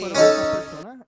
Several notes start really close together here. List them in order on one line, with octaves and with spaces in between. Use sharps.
C#4 D#4 A4